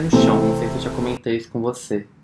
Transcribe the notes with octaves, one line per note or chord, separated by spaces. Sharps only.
C3 E3 A3 C4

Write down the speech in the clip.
no chão. Não sei se eu já comentei isso com você.